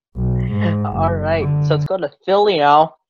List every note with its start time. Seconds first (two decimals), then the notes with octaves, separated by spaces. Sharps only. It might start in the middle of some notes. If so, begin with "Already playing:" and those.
0.16 B1
0.52 G#2
0.93 F#1
1.40 D3